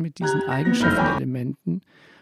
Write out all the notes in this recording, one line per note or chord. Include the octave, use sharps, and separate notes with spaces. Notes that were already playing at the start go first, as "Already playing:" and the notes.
G4 A#5 F#6 G#6
A#6
B3 A#6
F1 C2 B5 F6 G6 A#6
C#5 G5 G#5 B5 D6 A#6